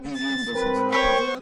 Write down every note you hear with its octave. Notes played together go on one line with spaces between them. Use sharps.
A6
C4 A#4 B4
G4 A4 C5 C#5 C#6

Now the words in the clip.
viviendo sobre la faz de la